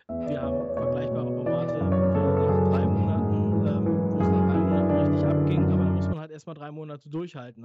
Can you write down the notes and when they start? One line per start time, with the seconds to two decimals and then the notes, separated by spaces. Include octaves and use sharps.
0.09 E2 E5
0.26 D5
0.43 E2 C#5
0.60 C#5
0.77 B2 C#5
1.11 B2
1.46 E3 D5
1.68 D5
1.81 F#2
1.92 C#5
2.15 C#3 A4
2.26 B4
2.37 A4
2.49 F#2 G#4
2.83 G#2
3.18 G#2
3.52 E3
3.86 E3
4.20 F#2 G#4
4.54 F#2 E4
4.71 D4
4.89 D3 D4
5.23 D3
5.57 F#2